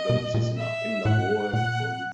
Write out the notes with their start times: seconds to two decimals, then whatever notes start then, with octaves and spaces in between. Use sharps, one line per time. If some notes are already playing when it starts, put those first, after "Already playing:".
Already playing: D#5
0.10 B2
0.34 A#2
0.57 E5
1.05 A2 F#5
1.53 A#2 F#5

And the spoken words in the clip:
Leute sitzen auch im Labor und